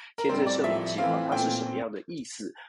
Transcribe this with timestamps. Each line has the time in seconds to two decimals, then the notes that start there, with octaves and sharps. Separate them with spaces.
0.18 A#4
0.29 A2 G3 C4 C5
0.46 D5
0.64 A2 F3 A3 E5
0.98 E3 A3 C4 F5
1.32 A#2 A3 C4 G5
1.67 C4